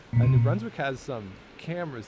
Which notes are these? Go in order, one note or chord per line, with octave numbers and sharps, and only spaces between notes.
A#2
C3
A#2